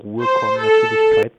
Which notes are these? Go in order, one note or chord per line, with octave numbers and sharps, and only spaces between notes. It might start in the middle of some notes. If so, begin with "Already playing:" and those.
C5
A4